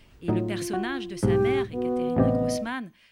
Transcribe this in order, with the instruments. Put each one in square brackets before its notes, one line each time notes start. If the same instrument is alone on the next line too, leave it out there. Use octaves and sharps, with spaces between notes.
[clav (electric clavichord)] A2 F#3 D#4 [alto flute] F4
[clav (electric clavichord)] F#4
[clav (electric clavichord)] B1 G#2 [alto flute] G4
[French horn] B3 [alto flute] F#4
[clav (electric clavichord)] A1 C3 G4 [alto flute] D#5